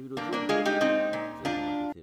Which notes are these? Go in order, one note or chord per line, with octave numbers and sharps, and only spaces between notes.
G2 A#3 D4
A#3 D4
G#3 F4 G#4
D#4 G4
A#2 C4 D#4
A#2
G#2 D4 F4